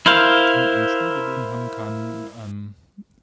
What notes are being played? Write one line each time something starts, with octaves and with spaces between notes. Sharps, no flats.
E4 A#4 C5 F5